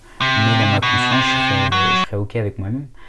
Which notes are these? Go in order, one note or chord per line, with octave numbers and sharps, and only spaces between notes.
C3
B2
C3
F#3